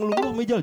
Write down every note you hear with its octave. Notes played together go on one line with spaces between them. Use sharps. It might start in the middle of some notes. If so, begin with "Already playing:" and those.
D#5
G4
A4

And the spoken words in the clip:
ngeluh-ngeluh sama Ijal,